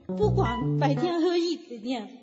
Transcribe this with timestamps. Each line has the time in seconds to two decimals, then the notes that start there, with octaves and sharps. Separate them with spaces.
0.09 F#3
0.23 B1
0.45 B5
0.62 D3
0.97 B3